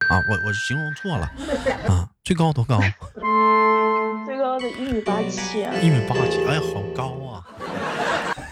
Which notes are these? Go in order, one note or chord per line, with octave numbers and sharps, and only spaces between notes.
G6
A3 C6
B5 C#6
B1 G3 F#4 D6
F#5 G#5 A#5 B5 D6
E3 F3 G3 E4 A4 B4
A1 D#2 D#3 F3 G#4 A5